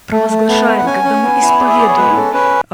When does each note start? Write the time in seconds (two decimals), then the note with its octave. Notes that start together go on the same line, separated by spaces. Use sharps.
0.12 A3
0.30 A3
0.48 B3
0.67 B3
0.79 F#5
0.86 C#4 G#5
1.05 C#4
1.23 B3
1.42 E4
1.60 G#4 D5
1.69 E5
1.78 B3 D5
1.88 C#5
1.97 G#3 B4
2.15 C#4 A4
2.33 C#4 B4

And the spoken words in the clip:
провозглашаем, когда мы исповедуем